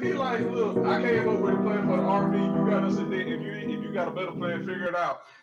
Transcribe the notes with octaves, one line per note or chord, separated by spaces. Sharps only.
B2 F#3 A#3 D#4 F#4
B2 F#3 A#3 D#4 F#4
B2 F#3 A#3 D#4 F#4
B2 F#3 A#3 D#4 F#4
E3 G3 B3 E4
E3 G3 B3 E4
E3 G3 B3 E4
E3 G3 B3 E4
D#3 G#3 B3
D#3 G#3 B3
D#3 G#3 B3
D#3 G#3 B3
C3 E3 G3
G3